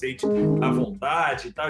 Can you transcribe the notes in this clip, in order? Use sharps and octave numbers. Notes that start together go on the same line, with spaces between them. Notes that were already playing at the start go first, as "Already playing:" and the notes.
G#3 C#4
D#4
D#3
C#4
B3 F#4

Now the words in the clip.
sente à vontade e tal.